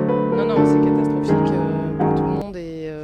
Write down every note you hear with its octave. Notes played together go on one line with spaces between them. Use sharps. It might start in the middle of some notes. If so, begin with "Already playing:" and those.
Already playing: D3 F#3 A3 D4 C5
B4
A#4
D3 F#3 A3 D4 A4
F#2 D#3 G#3 G#4
F#2 D#3 G#3 F#4